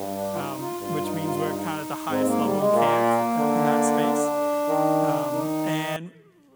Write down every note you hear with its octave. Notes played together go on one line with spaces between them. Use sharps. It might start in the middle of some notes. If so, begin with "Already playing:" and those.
Already playing: G2
D4
F4
D#4
F4
G2 F4
D#4
F4
D#4
G#2 C4
G#3
A#3
G3
G#3
A#2 A#3
D3
D4
D#3
D#3 D#4